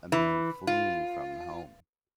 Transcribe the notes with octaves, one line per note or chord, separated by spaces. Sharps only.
E3
F4